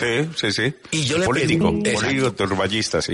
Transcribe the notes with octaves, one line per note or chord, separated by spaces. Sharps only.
D#3
E3
G#3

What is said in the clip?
Sí, sí, sí. Y yo le político, político turballista, sí.